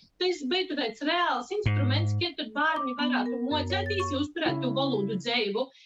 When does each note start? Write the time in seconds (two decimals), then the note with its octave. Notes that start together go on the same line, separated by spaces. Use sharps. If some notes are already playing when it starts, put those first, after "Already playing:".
1.66 G#2
2.76 D6
2.99 B3
3.26 A#4
3.51 F#2
3.70 C#5
3.86 A6
4.00 C#6
4.46 C#3 E4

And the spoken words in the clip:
tas būtu tāds reāls instruments, kā tad bērni varētu mocēties, uzturēt to valodu dzīvu.